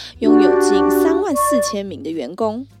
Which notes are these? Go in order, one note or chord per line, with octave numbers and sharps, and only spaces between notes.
D4 F#4 G4
D5 C#6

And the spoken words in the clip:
拥有近三万四千名的员工。